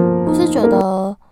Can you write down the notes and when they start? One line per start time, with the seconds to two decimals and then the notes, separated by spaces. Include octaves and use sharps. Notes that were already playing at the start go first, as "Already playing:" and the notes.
Already playing: F3 A#3
0.27 D#4
0.63 A#3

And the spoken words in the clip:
我是觉得